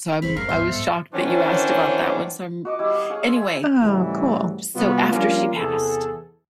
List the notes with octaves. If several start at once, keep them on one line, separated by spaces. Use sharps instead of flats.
F#1 C#2 C4 C#4 G#4 B5
A#2 G#3 D4 A#4 F5
G#1 D2 B2 B3 C5 E5
G#2 F3 A4
D#3 E3 F#3 C#4 D4 C5
F#4 D#5 D6
G3 E4
F#5 D#6
G#4 C#5 F5 F#5
E5 G#5 C6
E5 G#5
G#2 C#3 E3 F#3 G3 A3
C3 G3 B3 F4 F#4
F3 G3 A#3 C#4 D4 F4
E2 C3 E3 G#4 A4